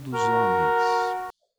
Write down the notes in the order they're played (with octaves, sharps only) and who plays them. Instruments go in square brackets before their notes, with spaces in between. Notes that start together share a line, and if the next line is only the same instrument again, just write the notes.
[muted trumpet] F#4 [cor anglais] A#4